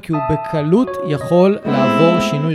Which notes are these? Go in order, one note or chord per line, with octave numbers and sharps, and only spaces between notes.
E5 A5 D#6
F#4 C#5
D#5
G#3 A3 B3 C4 E4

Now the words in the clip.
כי הוא בקלות יכול לעבור שינוי